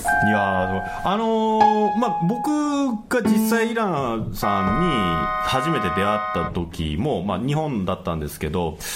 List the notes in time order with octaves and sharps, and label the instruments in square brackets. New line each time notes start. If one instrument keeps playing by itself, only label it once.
[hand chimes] F5 F#5 G#5 G6
[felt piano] G#5
A3
[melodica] D#5 F#5 C6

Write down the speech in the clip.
いやあのー、まあ、僕が実際イランさんに初めて出会った時も、まあ、日本だったんですけど